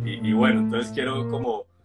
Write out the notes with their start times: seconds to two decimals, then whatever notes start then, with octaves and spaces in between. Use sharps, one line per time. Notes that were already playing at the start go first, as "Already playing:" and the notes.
Already playing: A#2
0.17 A2 A3
1.04 A#2 A#3